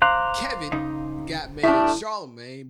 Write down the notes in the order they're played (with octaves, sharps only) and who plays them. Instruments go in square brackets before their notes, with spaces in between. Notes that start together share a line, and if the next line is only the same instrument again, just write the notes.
[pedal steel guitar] C5 A#5 F#6 [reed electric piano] F5 C6 D6
[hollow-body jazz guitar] C#3 D#4
[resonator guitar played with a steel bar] A2 G3 D4 [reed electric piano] E4 [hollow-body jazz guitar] E5